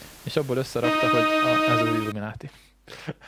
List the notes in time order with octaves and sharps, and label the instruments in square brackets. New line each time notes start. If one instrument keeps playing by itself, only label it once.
[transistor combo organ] D#4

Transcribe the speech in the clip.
és abból összerakta, hogy a, ez az Illuminati.